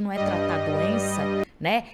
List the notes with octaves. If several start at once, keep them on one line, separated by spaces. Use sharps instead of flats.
G2 G3 D#5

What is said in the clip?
não é tratar doença, né?